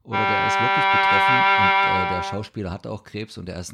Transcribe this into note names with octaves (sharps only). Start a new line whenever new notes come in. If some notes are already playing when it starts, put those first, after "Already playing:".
G3